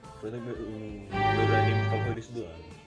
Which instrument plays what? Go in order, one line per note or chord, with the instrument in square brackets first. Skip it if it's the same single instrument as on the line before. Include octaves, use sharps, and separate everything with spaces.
[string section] G#1 F#3 G4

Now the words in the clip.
foi um dos meus animes favoritos do ano.